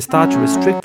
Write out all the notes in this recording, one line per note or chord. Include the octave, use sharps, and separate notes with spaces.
C4
F#3 C#4
A3
F#3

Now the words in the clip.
start to restrict